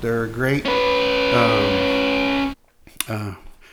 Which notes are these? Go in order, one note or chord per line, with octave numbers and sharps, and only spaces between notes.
C#4 B4